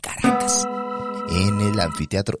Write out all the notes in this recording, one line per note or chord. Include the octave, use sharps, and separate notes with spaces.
G#3 B3 B5 E6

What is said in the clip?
Caracas. En el anfiteatro